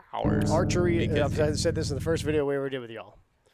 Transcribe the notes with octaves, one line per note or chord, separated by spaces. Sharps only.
E1 B1 G#2 D3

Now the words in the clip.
hours. Archery. I've said this in the first video we ever did with y'all.